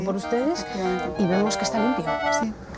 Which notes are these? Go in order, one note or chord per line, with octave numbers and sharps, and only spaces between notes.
A#3
D#4 F5 G5
D#4
D#3 F#5 G#5
B3
B3 F5 G5
D#3
C3 G#5
G5
D#3 F#5 G#5
G3 F5 G5
C3
D4 F5 G5
A#3
D4 E5 F#5
D4 E5